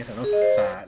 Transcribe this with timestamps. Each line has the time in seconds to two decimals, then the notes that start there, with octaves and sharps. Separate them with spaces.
0.24 G#4
0.33 D#5
0.42 C5